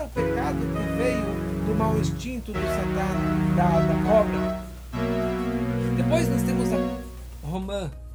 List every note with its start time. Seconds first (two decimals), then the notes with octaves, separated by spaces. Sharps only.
0.16 F#2 C#3 E3 B4
0.75 D#5
2.54 D#2 D#3 F#3 E5
3.14 E5
3.73 E5
4.04 F#5
4.33 E5
4.93 B2 F#3 A#3 E5
6.73 C#5